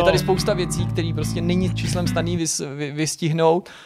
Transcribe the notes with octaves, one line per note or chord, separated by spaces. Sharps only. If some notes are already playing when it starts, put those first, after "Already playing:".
Already playing: E1
D3 F#3
A1
A2
A1
A2
A1 F#3 B3